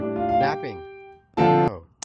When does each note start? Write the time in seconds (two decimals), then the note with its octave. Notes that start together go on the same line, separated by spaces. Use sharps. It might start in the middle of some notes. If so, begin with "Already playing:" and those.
Already playing: A2 G3 D4
0.16 F4 F5
0.29 F5
0.40 G4 G5
1.37 D3 F3 C4 F4 A4 A5